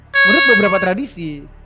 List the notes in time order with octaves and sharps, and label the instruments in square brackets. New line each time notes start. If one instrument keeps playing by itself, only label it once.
[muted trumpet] C#5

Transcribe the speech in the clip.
menurut beberapa tradisi,